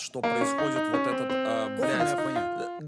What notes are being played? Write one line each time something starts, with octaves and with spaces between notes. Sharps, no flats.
A#3
C#4
D#4
D#4
C#4
C4
C4
D#4
F4
D#4
F4